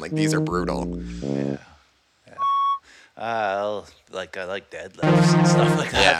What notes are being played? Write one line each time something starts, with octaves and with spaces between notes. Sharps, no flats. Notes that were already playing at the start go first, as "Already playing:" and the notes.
D#3
A#1 F2
C#2
C#6
D#3 F3